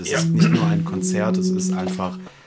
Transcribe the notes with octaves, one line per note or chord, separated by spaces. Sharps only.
E3
F#3
F#3
F#3